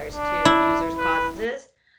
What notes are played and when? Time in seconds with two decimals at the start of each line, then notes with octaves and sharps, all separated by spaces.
0.12 D4
0.45 E4
0.97 B4